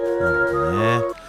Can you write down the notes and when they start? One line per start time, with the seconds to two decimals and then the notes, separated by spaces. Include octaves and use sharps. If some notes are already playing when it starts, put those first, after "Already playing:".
Already playing: F4 A#4 C#5
0.21 F6
0.52 D#6
0.76 C#6